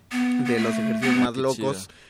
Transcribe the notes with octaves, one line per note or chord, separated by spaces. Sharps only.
B3
B3
A3
B3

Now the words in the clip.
de los ejercicios Ah, más locos chido.